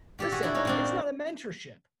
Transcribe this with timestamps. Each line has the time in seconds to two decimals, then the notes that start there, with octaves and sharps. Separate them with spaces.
0.19 A#2 G4 A4
0.32 F#4 G#4
0.43 D4 E4
0.55 C#4 D#4
0.65 A#2 C4 D4